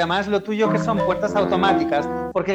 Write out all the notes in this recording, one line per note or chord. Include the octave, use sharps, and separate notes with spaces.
E3 G3 D#4
C5 D5 B5
F2
E4 F5 G5
F3 B3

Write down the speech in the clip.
además lo tuyo que son puertas automáticas. Porque